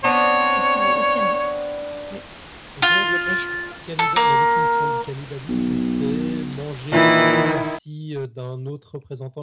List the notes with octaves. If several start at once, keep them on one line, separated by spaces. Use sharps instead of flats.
B3 C4 D4 C#5
F4
A4
A#3
B1
A#2 D#3 E3 E4